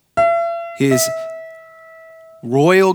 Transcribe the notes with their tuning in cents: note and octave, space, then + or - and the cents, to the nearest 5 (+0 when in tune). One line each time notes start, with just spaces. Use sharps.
E5 +45
E5 -25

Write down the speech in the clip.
his royal